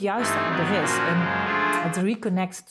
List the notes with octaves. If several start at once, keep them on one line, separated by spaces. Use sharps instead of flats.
G2 E3 A3 C4 D#4
G2 D#3 F#3 B3
A#2 F3 A#3 C#4 F#4
F#2 C#3 F3 G#3
F3 A3 D4 F4 G#4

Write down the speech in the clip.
juiste adres. En het Reconnect